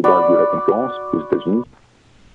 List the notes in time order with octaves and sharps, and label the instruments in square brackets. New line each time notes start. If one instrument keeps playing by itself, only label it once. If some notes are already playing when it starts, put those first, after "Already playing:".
[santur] F#4 D5 B5